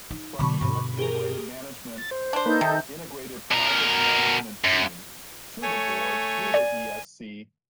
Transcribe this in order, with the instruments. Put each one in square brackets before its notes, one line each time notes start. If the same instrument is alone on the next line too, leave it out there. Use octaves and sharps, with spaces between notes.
[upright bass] D#4
[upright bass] B2 F#3 [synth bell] D3 B5 C#6
[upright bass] G2 B2
[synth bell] G4 G#4 A#4
[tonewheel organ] A6
C5
[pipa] D4 C5
[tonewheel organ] A#3 B4 [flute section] D#4 A4 G6
[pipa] C3 [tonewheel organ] D#3
[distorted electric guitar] B2 A#4
F#2
[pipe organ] A3 C#5 [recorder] G#5
[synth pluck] D5